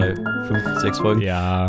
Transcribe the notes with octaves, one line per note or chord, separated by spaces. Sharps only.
F3 G#6
A2
F6
B3
G#3 G#6
D3 F6
E6
C4 D6
F3 C6